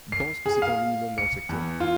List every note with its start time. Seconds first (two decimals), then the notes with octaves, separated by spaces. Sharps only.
0.12 C7
0.46 G#4
0.62 F5
1.18 C#7
1.49 E2
1.80 F4